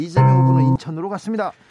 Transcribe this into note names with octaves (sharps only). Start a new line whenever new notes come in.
C3